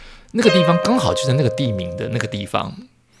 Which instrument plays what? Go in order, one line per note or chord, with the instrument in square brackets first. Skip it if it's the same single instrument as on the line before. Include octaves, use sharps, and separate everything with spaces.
[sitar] C5 D#5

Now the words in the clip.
那个地方刚好就在那个地名的那个地方，